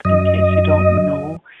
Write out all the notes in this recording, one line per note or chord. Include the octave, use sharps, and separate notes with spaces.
F#2 D#5